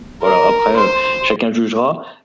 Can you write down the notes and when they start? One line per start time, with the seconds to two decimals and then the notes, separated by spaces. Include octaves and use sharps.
0.23 A#4
0.77 C5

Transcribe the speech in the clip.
voilà, après, chacun jugera.